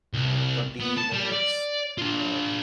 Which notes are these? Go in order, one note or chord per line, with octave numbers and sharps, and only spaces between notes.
C2
B3
A5
G3
D5
D4 F4